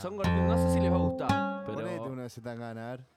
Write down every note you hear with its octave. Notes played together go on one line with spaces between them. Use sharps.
F2
C#4